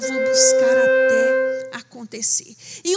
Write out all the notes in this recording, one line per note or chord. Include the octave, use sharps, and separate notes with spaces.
C4 B4 C5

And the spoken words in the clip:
vou buscar até acontecer. E